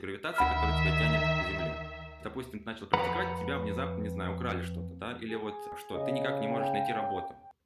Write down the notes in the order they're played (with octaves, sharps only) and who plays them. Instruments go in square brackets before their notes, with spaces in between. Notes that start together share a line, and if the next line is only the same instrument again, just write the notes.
[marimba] D2 B5 F6 [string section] D#3 E5
[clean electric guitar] F2 B4 F#5 A#5 B5
[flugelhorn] G#4
[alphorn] C#3 [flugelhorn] D#5
[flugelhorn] G5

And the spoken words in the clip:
гравитация, которая тебя тянет к земле. Допустим, ты начал практиковать, тебя внезапно, не знаю, украли что-то, да, или вот что, ты никак не можешь найти работу.